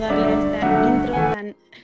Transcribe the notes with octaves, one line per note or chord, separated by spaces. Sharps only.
G2 D3 F#3 A3 D5 E5
G2 D3 F#3 A3 E5 F#5
C#3 E3 A3 F#5 G#5